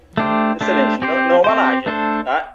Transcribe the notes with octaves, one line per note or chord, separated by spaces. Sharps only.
A3 D4 G4 C5
A3 D4 G4 C5
C4 G4 C5
C4 G4 C5
A3 D4 A4 C5